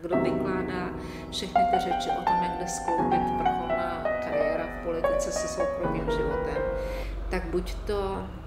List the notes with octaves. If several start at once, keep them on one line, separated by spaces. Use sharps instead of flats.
E1 E2 C3 D#3 F#3 E5
F5
F#5
G5
G5
A5
A5
E2 C#3 F#3 G#5
G5
G#5
F#5
E5
D#5
D5
D#5
C#5
D5
D#5
C#5
D#2 C#3 E3 B4
A#4
B4
C5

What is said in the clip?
Kdo vykládá všechny ty řeči o tom, jak jde skloubit vrcholná kariéra v politice se soukromým životem, tak buď to